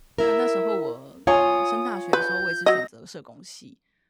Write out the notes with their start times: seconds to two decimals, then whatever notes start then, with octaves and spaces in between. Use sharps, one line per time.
0.18 E4 A#4 E5
1.27 F4 C#5 G#5 D#6
2.13 B4 G6
2.66 F#3 D#5 A#6